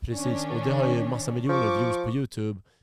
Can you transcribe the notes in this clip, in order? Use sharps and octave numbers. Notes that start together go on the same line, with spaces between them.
D#3 C#4 D4
F3 C#6 D6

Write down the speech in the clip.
Precis, och det har ju massa miljoner views på youtube